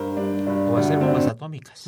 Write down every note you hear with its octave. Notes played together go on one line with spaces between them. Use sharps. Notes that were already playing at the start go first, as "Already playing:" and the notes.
Already playing: G2 G3 A#4 C5
G3 D4
G2 D4
D2 D4
C4
D4